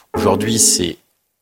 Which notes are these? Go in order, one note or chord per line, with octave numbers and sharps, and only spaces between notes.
A3 C4 C#4 G#4 A4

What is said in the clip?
Aujourd'hui, c'est